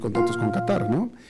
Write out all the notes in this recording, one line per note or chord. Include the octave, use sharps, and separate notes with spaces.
A#2 F4 F5